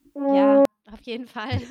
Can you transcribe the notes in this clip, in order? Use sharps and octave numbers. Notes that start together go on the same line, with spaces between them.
C#4